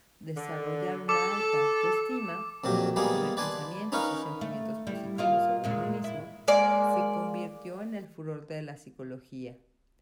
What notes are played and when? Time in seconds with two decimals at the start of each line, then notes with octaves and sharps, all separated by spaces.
0.36 D3
1.09 A4 D6
2.64 F2 A#2 F#3 G4
2.96 G3 G#3 A#3 B3 G#4
3.37 B4 D5 G#5 A5 C6
3.92 C#4 D#4 A#4 B4 F5 C#6
4.41 A3
4.87 G3 E4
5.18 A#3 F4 D#5
5.64 E2 A#2 G#3
6.04 E4
6.48 G#3 A#3 D5